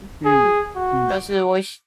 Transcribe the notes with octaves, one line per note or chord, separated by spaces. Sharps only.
G#4
F#4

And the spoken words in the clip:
嗯嗯，就是我